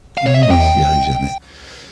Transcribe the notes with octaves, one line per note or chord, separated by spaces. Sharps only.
F5
C#5
E5
D#5
G5